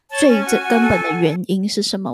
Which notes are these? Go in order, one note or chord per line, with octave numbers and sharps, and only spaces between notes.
C#5 A5
C#4 G#5
F#4
F#4
A4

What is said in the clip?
最这根本的原因是什么？